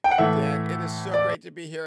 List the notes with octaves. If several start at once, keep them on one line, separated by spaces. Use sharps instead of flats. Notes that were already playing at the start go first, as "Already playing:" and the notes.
G5
F#5
A2 E3 A3 E5
D5